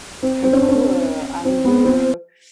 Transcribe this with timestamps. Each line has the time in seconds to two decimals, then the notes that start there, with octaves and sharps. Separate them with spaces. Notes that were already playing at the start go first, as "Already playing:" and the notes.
0.23 C4
0.43 C4
0.53 C#4
0.61 D4
0.69 C#4
1.45 C4
1.65 B3
1.85 C4